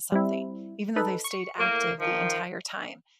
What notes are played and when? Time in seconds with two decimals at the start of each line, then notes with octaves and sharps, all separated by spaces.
0.12 G3 C4 E4
0.96 D#4 A4 B4
1.24 C#6 C#7
1.58 A2 A#3
1.99 D#3 F3